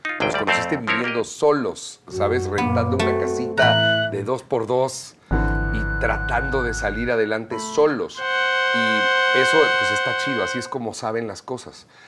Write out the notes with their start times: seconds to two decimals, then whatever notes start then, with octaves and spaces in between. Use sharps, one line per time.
0.05 D#4 F4
0.20 G#1 C#2 C3 G#4 E5 G5
0.33 D2 G3 D5
0.47 F2 A3 C4 C5 D5 F5
0.87 F3 C4 E4 A#4 C#5
1.04 A#3 G4 A#4 D#5
2.11 F#2 F#4
2.58 F#2 A#2 A#3 B3
2.99 A3 C4 F#4
3.57 A2 E3 E5 A#5 B5 F#6
5.31 G#1 F2 D3 E3 F#6
7.51 A3 B5
8.19 C5 F#5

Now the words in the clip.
Nos conociste viviendo solos, ¿sabes? Rentando una casita de dos por dos y tratando de salir adelante solos. y eso pues está chido, así es como saben las cosas.